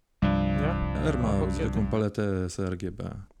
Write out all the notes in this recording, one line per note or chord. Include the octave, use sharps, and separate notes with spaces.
C2 G2 F3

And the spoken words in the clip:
Nie? R ma Albo zwykłą kiedy? paletę sRGB.